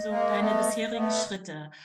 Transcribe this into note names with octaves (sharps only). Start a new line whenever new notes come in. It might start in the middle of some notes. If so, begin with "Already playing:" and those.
Already playing: D#5
G#3 A#3
A3 B3
A#3
A3 B3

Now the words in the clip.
so deine bisherigen Schritte.